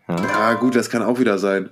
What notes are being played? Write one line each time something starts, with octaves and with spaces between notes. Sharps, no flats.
E4
C5
D5
F4